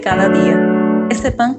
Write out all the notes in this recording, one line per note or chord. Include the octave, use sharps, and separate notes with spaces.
F#3 A3 D4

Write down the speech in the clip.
cada día, ese pan